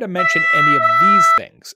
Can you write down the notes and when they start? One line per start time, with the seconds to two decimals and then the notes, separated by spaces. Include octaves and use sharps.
0.19 E5
0.80 E5